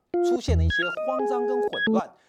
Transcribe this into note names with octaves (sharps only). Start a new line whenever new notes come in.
F4
E2
G#6
F6
D#5
G#4
G#6
A3